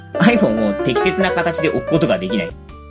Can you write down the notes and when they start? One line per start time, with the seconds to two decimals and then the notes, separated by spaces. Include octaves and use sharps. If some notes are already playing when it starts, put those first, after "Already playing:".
0.15 D4
0.36 D4
0.57 D4
0.79 F4
0.96 G#4
1.01 F#4
1.20 C#5
1.30 B4
1.58 C#5
1.87 D5
2.30 B4